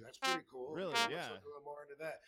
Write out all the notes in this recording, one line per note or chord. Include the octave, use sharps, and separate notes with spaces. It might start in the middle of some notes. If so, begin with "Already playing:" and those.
C4
A#3